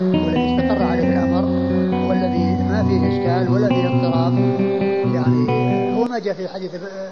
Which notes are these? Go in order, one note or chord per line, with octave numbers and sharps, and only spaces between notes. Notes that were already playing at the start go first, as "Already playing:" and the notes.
Already playing: F#3
E2 D#4
E2 B3
E2 C4
F#3 B3
F#2 C4
F#2
F#3
F#3
F#2 B3
F#2
F#2
F#2
B2
G3
B2
B2
B2 C4
B2
B2
G3
G3
G3
B2
B2
B2 B3
G3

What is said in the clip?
والذي استقر عليه الأمر والذي ما فيه إشكال ولا فيه اضطراب يعني هو ما جاء في حديث